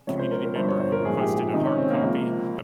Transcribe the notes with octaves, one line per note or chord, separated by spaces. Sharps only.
C#2 C3 F3 C#5
C5
A#4
A#4
G1 G2 F3 C5
C#5
C5
A#4
A#1 G#2 F3 G#4
G4
G4
C#2 C3 D#3 D#4
C#4
C4
A#3
C#2 C3 F3